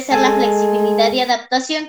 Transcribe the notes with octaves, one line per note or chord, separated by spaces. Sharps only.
G#3 A4 G#5 A5